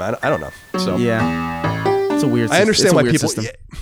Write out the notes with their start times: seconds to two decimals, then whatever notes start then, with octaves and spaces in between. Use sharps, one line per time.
0.23 A6
0.74 F#3
1.20 E2
1.64 A1
1.85 G4
2.10 D4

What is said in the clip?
I, I don't know. So yeah. It's a weird i understand why people system.